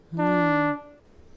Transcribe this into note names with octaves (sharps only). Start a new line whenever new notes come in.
D4